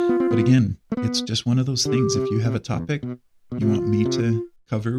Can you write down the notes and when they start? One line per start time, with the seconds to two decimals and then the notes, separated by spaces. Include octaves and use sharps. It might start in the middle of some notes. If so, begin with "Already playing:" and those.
Already playing: F4
0.09 B3
0.20 C4
0.31 B3
0.92 A3
0.97 B3
1.85 D3 G4
2.15 C3
2.45 C3
2.74 E2
3.03 B2
3.52 B2
3.61 C3 F4
4.06 C3